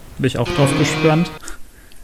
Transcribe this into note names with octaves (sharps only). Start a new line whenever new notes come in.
F3
C#3
D#3
D3
D#3